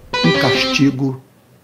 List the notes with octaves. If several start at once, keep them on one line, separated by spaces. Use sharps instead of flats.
B4
G4
C#4
G4
C4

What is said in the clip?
um castigo